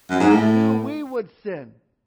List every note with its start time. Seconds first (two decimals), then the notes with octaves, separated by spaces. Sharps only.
0.10 F#2
0.20 G#2
0.30 A2